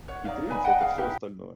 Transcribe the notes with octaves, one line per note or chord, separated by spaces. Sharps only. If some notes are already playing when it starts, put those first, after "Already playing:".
C#5 F#5
D#4 D5 F5
D#4 B4 G#5 B5
D5 D#5 F#5 G5
G#4 F5
D#4 E4 G4 B4